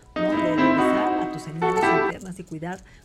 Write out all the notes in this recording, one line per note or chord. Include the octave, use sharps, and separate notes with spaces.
D#4
E4
D#4
C4 E4
D#4 F#4
F#4 A4
A4
E4 G4